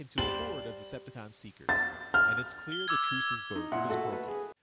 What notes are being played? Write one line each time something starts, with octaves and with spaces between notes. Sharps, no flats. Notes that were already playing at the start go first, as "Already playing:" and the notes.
G3 C5 A5 F#7
A6
F6
G7
D6 E6 G#6
D#4
A#2 E4 F#5
A3 F#4 A4
A4 B4
G#4